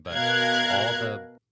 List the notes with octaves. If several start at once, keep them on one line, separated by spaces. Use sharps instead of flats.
B2 A#4 F5 F#6 G#6